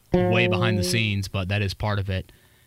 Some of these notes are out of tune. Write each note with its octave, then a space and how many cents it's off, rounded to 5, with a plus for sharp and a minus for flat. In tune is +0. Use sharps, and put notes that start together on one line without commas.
F3 +45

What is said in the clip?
way behind the scenes, but that is part of it.